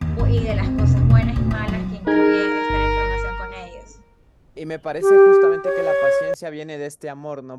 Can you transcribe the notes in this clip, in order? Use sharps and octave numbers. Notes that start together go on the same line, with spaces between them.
D#2
G#1
E2
G#1
C4
E1
E1
A#2
A#3
D2
E4
F#3
D#4 G#4 A#4 G#6
G1
G4
C#5